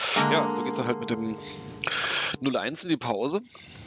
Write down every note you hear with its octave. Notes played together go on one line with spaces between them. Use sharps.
D3 G#3 A#3